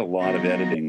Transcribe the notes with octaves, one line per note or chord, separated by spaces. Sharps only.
C#3 F#3 B3 D#4 F#4